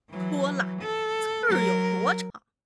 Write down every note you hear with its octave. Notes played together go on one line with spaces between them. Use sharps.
E3 F#3
A4
F#3 A#4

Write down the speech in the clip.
泼辣，刺儿有多长，